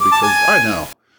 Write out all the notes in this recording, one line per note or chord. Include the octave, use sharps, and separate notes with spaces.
D6
A5
G#5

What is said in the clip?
Because I know